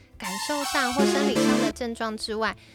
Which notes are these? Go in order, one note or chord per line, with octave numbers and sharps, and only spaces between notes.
A5 A#5 C6
F#5 G5 C#6 E6
G#3 F4 F#4 G#4
D3 A3 E4 C5 D5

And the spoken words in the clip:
感受上或生理上的症状之外，